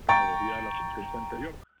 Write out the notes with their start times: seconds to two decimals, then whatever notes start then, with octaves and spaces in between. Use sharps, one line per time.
0.09 G5 A#5 C#6 A6